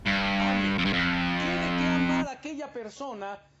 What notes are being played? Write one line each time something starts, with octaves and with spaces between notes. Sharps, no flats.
G2
F2
G2
F2